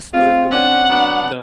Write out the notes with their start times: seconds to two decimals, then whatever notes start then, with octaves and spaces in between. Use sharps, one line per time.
0.14 A2 G#3 C4 F4
0.52 C#4 D4 F#5
0.90 F#3 B3 D4